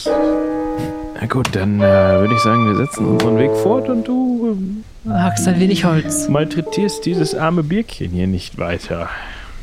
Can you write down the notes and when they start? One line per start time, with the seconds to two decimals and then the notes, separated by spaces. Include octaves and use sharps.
0.06 D#4 B4 D5 G#5
1.79 D5
2.25 D6
2.98 A2
5.07 G#2 F5
5.38 F#3 A3 B3 E4
5.75 F#2 D#3 E3
6.04 D4 D#5
6.67 A4
7.12 F#4 G4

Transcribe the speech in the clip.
Na gut, dann äh, würde ich sagen, wir setzen unseren Weg fort und du ähm, Hackst ein wenig Holz. malträtierst dieses arme Bierchen hier nicht weiter.